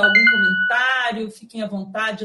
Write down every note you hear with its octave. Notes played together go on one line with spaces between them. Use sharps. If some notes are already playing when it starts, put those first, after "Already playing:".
F#6
C7
F#6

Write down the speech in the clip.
algum comentário, fiquem à vontade.